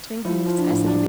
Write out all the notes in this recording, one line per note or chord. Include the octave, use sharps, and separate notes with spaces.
F3 E4
F3
D4
A2
D4